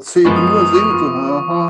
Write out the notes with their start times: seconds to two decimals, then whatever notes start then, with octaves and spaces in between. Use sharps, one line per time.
0.25 F#2 F3 G#3 B3 C#6
0.36 D#6
0.47 D#6
0.58 D#6
0.74 C#6
0.84 C#6
0.90 F3 B3 F4 D#6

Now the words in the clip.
C-Dur singt, so,